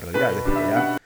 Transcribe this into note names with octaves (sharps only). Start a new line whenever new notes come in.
B2 B4 B5
G3 D4
E5
B2 F#5